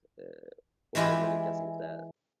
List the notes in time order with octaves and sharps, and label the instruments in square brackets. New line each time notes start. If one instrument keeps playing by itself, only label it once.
[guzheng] E3 G#3 E4 F4 G4